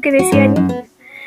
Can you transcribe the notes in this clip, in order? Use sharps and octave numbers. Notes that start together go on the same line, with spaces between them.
F#4
G#2
F#2
B3